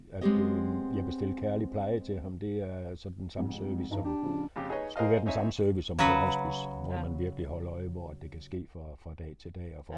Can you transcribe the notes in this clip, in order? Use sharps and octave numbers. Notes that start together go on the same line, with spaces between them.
G#3 B3 C4 G4 C#5 D#5
C2 F2 G#2
G2 D#4 A5 A#5
D4 G4
A1 C#3 F3
F2 C#3 F4 G4
D#4 G#4 B4 C#5 D#5
G#4 A#4 C5 D#5 F5
C4 D#4 C#5 E5 G#5
C#3 F#3 F#4 B4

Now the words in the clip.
at øh, jeg bestilte kærlig pleje til ham. Det er så den samme service, som skulle være den samme service som på hospice, hvor ja. Man virkelig holder øje, hvor det kan ske fra, fra dag til dag og fra